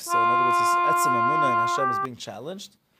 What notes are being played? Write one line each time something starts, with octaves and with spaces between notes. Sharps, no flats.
F4
G4